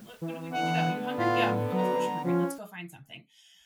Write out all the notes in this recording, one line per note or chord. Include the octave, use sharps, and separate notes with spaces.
E3
D3 B3 F#5
A2 F4
F#3 B4 A#5
F3 C#4 F4